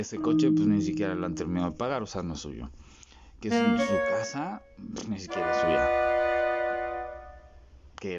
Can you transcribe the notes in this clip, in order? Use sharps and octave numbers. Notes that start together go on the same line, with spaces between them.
E3 D#4
A#3
C#5
F4 B4 D5 D#5 F#5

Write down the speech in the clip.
ese coche pues ni siquiera lo han terminado de pagar, o sea, no es suyo que su casa ni siquiera es suya. Que